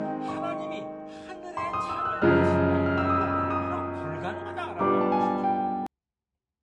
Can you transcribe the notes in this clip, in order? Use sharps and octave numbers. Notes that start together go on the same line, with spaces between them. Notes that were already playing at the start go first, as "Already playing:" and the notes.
Already playing: D#3 G#3 C4 D#4
C#6
C6
D#6
E6
F#6
F#2 C#3 F3 G#3 F6
F6
E6
D#6
E6
D#6
B2 G3 B3 D4 F4 D6
A5
G#5
G5